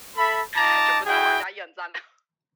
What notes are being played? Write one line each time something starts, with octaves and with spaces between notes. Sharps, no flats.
A4 E5 B5
D#4 F4 A5 A#5 D6
E4 F#4 G#4 G5